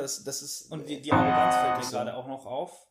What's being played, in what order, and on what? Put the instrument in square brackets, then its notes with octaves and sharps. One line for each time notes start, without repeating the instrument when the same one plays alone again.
[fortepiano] G#1 F2 [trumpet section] D#5 F#5